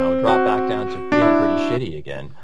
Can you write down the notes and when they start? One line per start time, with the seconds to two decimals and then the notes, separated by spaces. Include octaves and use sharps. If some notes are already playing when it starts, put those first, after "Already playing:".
Already playing: C4
0.28 F#4
1.12 D4
1.22 E4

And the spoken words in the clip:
I would drop back down to feeling pretty shitty again.